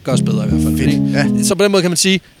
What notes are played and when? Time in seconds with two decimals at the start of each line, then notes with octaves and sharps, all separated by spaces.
0.11 C#3 F3 G#3
0.50 D#2 D#3 A#3 D#4
0.87 C#3 G#3 C#4
1.24 B2 G#3 B3